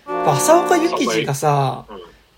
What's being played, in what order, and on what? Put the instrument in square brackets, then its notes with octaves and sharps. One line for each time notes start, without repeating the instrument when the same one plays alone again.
[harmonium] F3 A#3 [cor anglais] D4 [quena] F#4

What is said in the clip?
ぱ浅岡幸二がさ、うん。